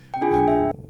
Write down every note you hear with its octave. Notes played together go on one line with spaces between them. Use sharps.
G5
D4 F4 G#4 G#5
G5
E5